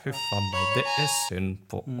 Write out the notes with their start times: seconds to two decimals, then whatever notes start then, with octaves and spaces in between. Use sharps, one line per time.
0.14 A#5
0.53 C#5 B5
0.83 G#5 A#5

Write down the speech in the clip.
Huffa meg. Det er synd på